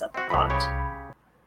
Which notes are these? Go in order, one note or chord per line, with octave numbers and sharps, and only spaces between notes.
C4 F#4
C2 F2 E3 B5
C#3 G4 C#5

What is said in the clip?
at the thought.